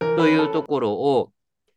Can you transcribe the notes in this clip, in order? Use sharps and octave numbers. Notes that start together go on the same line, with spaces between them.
E3 A#4
B4
C#4
A4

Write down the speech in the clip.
というところを、